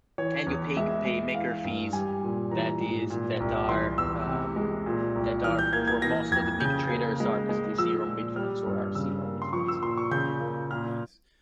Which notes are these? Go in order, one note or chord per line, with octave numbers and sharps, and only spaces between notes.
E3 C#5
E2
G#3 E5
G#3
E3 F5
G2
G3 G#5
A#2
E3 A#5
G#2
A#2
C2
E3 C6
E2 E6
C3
G#3
A#2
C2
E3 F6
G6
A#3 G#6
G#6
E3 A#6
F2 G#6
C#3 G6
A#3
G#3
G#3
F3 E6
A#2
G3 F6
G2
C#3 E6
A#3
C6
F3 C#6
E6
A#2 C6
C#6
C#3 G6
A#3
A#2 F6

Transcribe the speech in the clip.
and you pay pay maker fees that is that are um, that are for most of the big traders are basically zero on Bitfinex or are zero on Bitfinex. Yeah, nice.